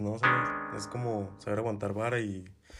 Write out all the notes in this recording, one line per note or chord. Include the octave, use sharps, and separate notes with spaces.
D#3 G#3 B3 C#4 D4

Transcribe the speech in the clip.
no, ¿sabes? Es como saber aguantar vara y